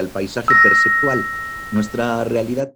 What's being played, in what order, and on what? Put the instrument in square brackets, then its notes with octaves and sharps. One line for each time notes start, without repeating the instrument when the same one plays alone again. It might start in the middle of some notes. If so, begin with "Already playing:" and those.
[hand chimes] E6 A#6